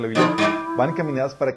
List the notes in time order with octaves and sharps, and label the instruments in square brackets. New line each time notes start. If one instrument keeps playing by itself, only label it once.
[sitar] D3 F3 [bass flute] E4
[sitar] G2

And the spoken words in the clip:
la Biblia, van encaminadas para